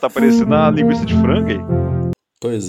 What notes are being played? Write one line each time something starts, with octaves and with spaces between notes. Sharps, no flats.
A#3
E2 C3 A3
A#3
F2 C3 A3
F2 C3 F3